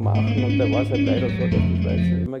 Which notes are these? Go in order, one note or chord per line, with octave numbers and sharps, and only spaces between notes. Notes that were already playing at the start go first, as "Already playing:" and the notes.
Already playing: G#2
A3
A#3
B3
C#4
C#4
C#4
C#4
C4
F#3
F#3
F3
F2 C#3 A3
A3
G#3
A3
F3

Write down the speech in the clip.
machen. Und da war es halt leider so, dass die Schweiz immer